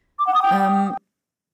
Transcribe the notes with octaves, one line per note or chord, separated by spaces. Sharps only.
D6
F#5
D#6
G5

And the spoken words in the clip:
Ähm,